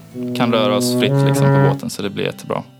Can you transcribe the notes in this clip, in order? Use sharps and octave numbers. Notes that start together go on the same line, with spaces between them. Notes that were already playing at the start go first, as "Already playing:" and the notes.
B2
C#3
C#3